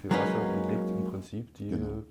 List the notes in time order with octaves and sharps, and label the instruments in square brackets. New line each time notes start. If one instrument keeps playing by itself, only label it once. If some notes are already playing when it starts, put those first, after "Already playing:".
[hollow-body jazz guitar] F#3 G#3 A#3 C#4 D#4 B4